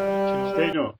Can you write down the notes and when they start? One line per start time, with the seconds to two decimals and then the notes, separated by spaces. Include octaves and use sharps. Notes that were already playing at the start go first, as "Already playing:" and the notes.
Already playing: G3
0.53 G3